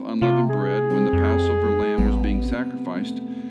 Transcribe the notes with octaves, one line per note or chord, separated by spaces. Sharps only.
C3 F4
G#4
F2
A1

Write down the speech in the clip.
unleavened bread, when the Passover lamb was being sacrificed,